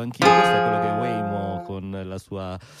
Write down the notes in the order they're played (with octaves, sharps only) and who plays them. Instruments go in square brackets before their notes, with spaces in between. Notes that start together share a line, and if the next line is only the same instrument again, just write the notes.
[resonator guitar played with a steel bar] F3 G#4